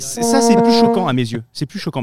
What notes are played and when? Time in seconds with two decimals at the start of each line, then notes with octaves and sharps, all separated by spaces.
0.18 A#3